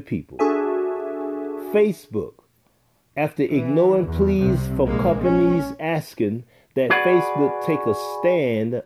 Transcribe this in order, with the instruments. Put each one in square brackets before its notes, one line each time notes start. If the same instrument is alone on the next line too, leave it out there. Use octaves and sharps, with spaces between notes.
[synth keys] D4 F#4 G#4 A4 E5 G#5
[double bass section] E3
E2
C2 C3
A#1 G#3 A#3
C#4
[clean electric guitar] F#4 G#4 B4 D5 F#5